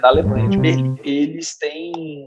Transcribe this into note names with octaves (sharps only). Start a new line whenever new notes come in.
F#2
G#2
A2
G3
C3